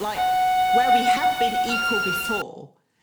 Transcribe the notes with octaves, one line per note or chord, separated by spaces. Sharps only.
F#5
F6